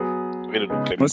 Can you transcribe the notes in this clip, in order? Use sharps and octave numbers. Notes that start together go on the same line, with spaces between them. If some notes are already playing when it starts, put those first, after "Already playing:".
Already playing: F#3 B3 G#4
C#3 G#3 B3 D#4 G#4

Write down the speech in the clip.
Rede du, Clemens.